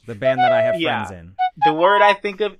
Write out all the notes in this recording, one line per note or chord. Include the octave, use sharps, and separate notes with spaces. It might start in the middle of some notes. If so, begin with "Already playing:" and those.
E5
F#5
E5
F#5
G#5
A5
B5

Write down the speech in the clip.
the band that i have Yeah. friends in the word I think of